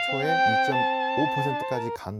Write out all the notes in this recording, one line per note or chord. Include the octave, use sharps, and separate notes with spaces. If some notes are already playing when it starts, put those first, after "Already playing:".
Already playing: F5
C4
G5
A5
C4
C4
D4
C5
A#4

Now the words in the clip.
초에 2.5%까지 간